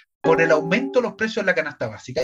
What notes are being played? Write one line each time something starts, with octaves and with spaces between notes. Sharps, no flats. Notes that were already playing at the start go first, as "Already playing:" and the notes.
C#4 G4 G#5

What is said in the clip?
por el aumento de los precios de la canasta básica.